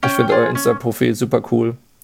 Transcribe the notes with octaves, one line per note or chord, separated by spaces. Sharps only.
C#4 G5
F4 G#4
C#4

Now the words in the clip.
Ich finde euer Insta-Profil super cool.